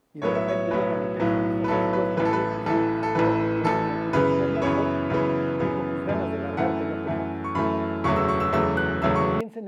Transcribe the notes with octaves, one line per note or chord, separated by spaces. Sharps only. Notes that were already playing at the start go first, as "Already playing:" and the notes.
B1 A2 F#3 B3 C#5
E5
C#5
B1 A2 F#3 B3 B4
B1 A2 F#3 B3
B4
B1 A2 F#3 B3 A4
B4
A1 A2 E3 B4
A4
B4
A1 A2 E3 A4
A4
A1 A2 E3 B4
A1 A2 E3 A4
F#2 C#3 E3 B3 B4
E5
F#2 C#3 E3 B3 C#5
F#2 C#3 E3 B3
F#2 C#3 E3 B3
F#2 E3 A3
F#2 E3 A3 F#5
F#2 E3 A3
C#6
F#2 E3 A3 B5
E1 E2 C#3 F#3 A3 C#6
E6
C#6
E6
E1 E2 C#3 F#3 A3 E6
F#6
E1 E2 C#3 F#3 A3 E6
C#6